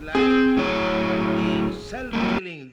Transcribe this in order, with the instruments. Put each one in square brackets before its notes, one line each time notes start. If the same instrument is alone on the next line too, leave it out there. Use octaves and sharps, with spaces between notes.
[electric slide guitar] C4 [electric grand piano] G#4
[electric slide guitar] A2 F#3 C#5
F#3 G3 A#3